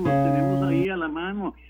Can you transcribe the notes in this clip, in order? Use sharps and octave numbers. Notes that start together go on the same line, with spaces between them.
C#3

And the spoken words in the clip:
los tenemos ahí a la mano.